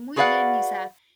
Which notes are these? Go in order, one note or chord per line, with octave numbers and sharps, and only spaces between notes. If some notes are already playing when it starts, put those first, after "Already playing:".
F#4 G#4 B4 D5 F5 F#5